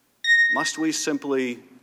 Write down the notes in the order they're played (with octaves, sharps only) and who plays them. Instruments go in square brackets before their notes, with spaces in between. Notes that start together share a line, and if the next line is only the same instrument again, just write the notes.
[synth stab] A#6